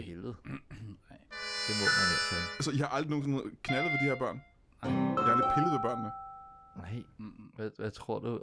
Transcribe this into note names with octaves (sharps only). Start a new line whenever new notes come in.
G#3 B4 D5
E6 F#6 A6
F5
C3 E3 G3
F#4 C5 E6
G5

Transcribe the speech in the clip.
helvede. Nej. Det må man altså ikke. Altså, I har aldrig nogensinde knaldet ved de her børn. Nej. Jeg har lidt pillet ved børnene. Nej, hvad, hvad tror du?